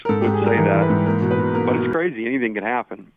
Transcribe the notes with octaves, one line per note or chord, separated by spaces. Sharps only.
A#4
G#2 A4
G4
G#2
G#4
G3 A#4
E3 A#4
E3
B4
G#2
A#3 A#4
B2
B4
B2
A#3 A#4
B2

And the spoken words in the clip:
would say that. But it's crazy, anything can happen.